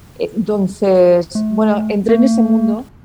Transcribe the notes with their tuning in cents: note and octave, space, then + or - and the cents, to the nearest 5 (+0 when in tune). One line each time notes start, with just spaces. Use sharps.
A3 -30
A3 +45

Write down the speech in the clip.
Entonces, bueno, entré en ese mundo